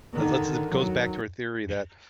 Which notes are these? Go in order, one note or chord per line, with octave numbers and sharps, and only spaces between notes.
D3 D#3
D#3 F#3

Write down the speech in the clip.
That goes back to our theory that